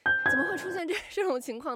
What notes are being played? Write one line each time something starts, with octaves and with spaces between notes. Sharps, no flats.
G6
G#6